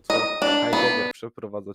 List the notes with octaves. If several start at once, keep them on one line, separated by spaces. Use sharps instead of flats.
D#5
D4
B3